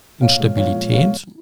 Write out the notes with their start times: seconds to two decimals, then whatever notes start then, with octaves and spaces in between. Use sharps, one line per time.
0.21 A#2 C#5 F5
0.40 G#3
0.57 F3 C#5 F5
0.75 A#2
0.92 A#2 C#5 F5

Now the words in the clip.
Instabilität